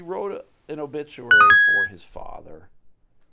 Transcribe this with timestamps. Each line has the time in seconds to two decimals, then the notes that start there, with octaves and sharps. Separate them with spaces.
1.31 F#6
1.41 D#6
1.50 G#6